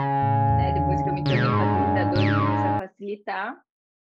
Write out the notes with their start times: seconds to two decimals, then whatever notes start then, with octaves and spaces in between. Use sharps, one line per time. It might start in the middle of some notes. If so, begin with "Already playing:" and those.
Already playing: C#3
0.22 A2
0.49 E2
0.77 D3
1.05 D3
1.26 C#3
1.32 B2 G#3
1.53 G#2
1.60 D4
1.74 F#2
1.88 D4
1.95 G#2
2.15 G#2 C#3
2.43 D4